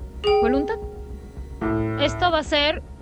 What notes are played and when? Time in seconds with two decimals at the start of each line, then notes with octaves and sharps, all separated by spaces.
0.24 G#4 G5
1.61 A2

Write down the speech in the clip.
voluntad. Esto va a ser